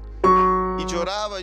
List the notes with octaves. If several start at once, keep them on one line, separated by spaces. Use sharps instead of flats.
F#3 C#6